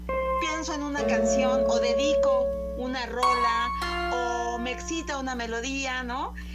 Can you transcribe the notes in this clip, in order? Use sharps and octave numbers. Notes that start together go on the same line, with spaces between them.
C5
A3 A#3 F#4 C#5
C#6
F4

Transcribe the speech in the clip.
pienso en una canción o dedico una rola o me excita una melodía, ¿no?